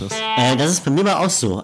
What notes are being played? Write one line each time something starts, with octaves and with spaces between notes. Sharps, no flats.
A3